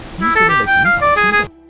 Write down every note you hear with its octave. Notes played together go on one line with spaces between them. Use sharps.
E4
A4
G4
G5
F5
D5
G#4
G#4